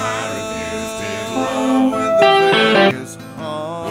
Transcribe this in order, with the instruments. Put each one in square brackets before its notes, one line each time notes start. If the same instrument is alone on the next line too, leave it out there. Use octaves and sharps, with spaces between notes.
[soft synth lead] C4
E5
[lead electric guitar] G4
[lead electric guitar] A3 [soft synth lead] C#5
[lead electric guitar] G3 G4 [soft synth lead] F4